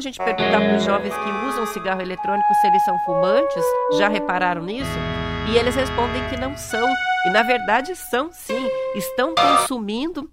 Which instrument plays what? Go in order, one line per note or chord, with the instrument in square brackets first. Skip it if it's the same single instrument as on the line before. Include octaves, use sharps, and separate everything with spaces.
[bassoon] F#3
[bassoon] F#2 [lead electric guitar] F#3 G#3
[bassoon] E2
[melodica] A3 G#4 D6 D#6
[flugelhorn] G#5
C#5
B4
D4
[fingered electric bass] G#1 E2 [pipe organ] B2 G#4 E5
[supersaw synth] F#5
[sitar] C5
[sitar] A#2 F#3 [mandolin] F5 D6 D#6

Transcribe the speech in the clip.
gente perguntar para os jovens que usam cigarro eletrônico se eles são fumantes, já repararam nisso? E eles respondem que não são. E na verdade são sim, estão consumindo